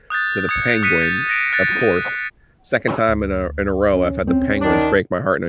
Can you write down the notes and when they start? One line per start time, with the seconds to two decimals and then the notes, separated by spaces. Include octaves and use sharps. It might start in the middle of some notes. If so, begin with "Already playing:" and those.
0.10 D#6 F#6 G6 A6
0.49 D#6 G#6 C#7
0.83 D#6 F#6 B6 C#7 D#7
1.02 G6 A6
1.29 A#6 D7 D#7
1.53 F#6 A6
3.09 D2
3.94 C#4
4.27 C4 C#4
4.62 D#3 D4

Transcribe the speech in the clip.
to the Penguins, of oh, course. Second time in a in a row I've had the Penguins break my heart in